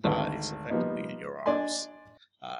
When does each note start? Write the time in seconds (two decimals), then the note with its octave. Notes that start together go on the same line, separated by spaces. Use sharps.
0.04 G#1 D2 B4
0.70 F3 G3 A#3 B3 D#4
1.46 D4 D5 D#5 G#5 C6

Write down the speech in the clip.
dies effectively in your arms, uh,